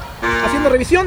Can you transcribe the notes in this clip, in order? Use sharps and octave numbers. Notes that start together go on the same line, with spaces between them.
A#2